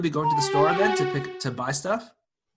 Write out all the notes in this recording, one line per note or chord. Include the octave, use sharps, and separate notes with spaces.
A#5
G4 A5
G#5
F#4 G5
G#5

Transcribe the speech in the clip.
be going to the store then to pick to buy stuff?